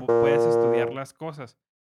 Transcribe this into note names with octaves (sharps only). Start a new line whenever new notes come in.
A#2